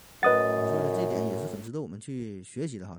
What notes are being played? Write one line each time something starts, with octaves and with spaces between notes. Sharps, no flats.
F#2 A2 B4 D#5 F#5 D#6 A6